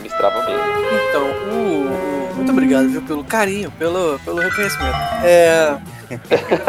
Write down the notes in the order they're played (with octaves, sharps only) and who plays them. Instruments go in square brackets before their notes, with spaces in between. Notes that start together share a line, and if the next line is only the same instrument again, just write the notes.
[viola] E5
G#4
C5
G#4
G4
F#3
C4
[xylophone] F#6 B6
[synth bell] E6 G6 B6 [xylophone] F6 D7
[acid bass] D3
[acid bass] D2 [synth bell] G5 D6 F#7
[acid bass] D3 [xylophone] F5 [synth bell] C#6
[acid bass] A#3 [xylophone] E5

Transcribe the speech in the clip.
mestrava bem. Então, o, o, Muito obrigado, viu, pelo carinho, pelo, pelo reconhecimento. É.